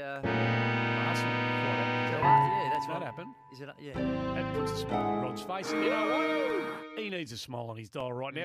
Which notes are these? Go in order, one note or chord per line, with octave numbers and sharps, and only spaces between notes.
A#2 G3 A3 B3 C#4 D#4
C#3 A5 B5
G#1 C3 F#3 C4 E4 G4 D5
A4
G#3 D4 E4 F#5
D#4 A#4